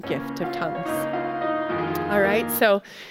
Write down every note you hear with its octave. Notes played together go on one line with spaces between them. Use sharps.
C#2 C#3 A#3 C#4 C#5
F4 F5
C#5
C#2 C#3 A#3 D#4 D#5
F4 F5
D#4 D#5
F2 D#3 G#3 F4
G#4
F4
G#4
A#3 A#4